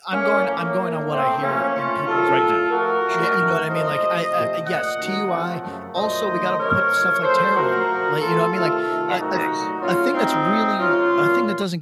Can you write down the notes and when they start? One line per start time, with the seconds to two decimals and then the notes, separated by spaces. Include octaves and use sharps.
0.12 A2 A3 A#3 C#4
0.44 A2 F3 A3 A#3
0.77 A2 A3
1.09 A2 A3 C4
1.41 F#2 F3 A3 A#3 C#4
1.73 A2 A3 C#4 F4
2.06 C3 D#3 F#3 F4 A4
2.39 A2 A3
2.70 A2 F3 A3 F#4 A#4
3.03 A2 F#3 A3
3.35 F#2 D#3 A3
3.67 A2 F3 A3 C5 D#5
4.00 C3 F3 A3
4.32 C3 F3 A3
4.64 A#2 A3 D#5 F#5
4.97 F#2 D#3 F#3 A3
5.29 C3 F3 A3
5.62 F#2 C#3 A3
5.94 A#2 F#3 A3 C5 D#5
6.26 F#2 D#3 A3
6.59 C3 F#3 A3 A#4 C#5
6.91 A2 F3 A3
7.23 F#2 F3 A3 A4 C5
7.55 F#2 F3 A3 F#4 A#4
7.88 A#2 F3 A3
8.20 A2 A3 F4 A4
8.52 C3 D#3 A3 F4 A4
8.84 C3 D#3 A3
9.17 C3 D#3 F#3 A3 D#4 F#4
9.50 A#2 F#3 A3
9.82 F#2 C#3 A3 C#4 F4
10.14 C3 F#3 A3 C4 D#4
10.47 A#2 A3
10.79 C3 F#3 A3 C#4 F4
11.11 A#2 F#3 A3